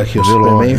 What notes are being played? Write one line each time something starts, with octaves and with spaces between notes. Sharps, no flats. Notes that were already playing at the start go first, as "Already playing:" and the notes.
B5